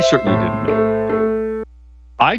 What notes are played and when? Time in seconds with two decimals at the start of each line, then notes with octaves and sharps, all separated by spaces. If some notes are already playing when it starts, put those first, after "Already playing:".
Already playing: C5 E5
0.27 A2
0.68 A3
1.10 A3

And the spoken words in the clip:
certainly didn't know it. I